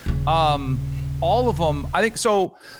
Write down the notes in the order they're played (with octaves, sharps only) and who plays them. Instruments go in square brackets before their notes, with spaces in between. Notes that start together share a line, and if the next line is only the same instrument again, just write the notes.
[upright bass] D#1 C#3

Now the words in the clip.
Um all of them i think so